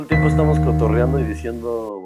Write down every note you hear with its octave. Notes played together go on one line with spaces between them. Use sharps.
D#2 B6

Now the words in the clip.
el tiempo estamos cotorreando y diciendo